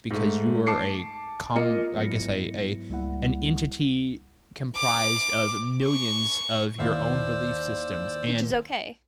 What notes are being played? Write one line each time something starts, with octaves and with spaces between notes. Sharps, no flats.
G#2 A3
A5 D6 C7 C#7
A#3 F4 A#4 D#5 C#7
G#2 F#3 B3 E4 A#6 C#7
C#2 G3 A#3 E4 F#5
D6
C#6
D#2 E4 C5 D5 F5 E6